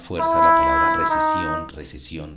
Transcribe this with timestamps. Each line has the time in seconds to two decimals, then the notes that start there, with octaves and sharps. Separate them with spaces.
0.19 E4
1.08 D#4